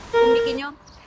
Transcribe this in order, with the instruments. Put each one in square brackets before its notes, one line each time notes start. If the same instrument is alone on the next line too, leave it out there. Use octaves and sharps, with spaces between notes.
[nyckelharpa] A#4